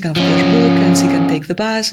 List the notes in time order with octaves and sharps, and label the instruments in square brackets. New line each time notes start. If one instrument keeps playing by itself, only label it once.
[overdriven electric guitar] F3 C#4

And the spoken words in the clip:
can of course walk and she can take the bus